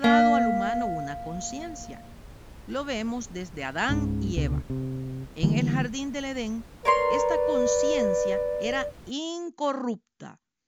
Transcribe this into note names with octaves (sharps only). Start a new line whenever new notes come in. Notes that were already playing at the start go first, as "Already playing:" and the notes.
A#3 F5
C#2 G#2 C#3
C#2 B2 D3
C3
D3 E3 G3 A#3
A#4 B4 C#5 D5 C6